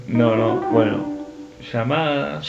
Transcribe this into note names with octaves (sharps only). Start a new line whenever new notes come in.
D#4
E4
F4
F#4
G4
D#4
D4